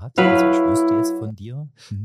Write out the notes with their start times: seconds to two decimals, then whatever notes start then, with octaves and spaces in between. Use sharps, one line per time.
0.18 F#3 E4 B4 F5